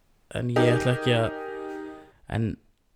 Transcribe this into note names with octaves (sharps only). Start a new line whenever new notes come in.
D#4 G4 G#4 A#4